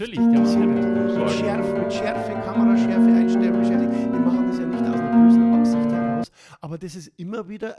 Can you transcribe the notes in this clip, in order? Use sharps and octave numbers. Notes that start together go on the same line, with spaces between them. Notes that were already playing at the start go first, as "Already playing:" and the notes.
A#3
G2
G2
F#3
G2
D#3
D#3
G2
A2
F3
A2
A2
A#3
F#3
A#3
F#3
G3
A#2
C4
E4
B3
F#3
E4
A#2
F3
A#3
F3
D4
D3
F3